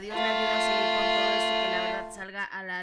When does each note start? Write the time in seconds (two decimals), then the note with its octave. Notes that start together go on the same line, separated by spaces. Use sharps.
0.12 A3 F4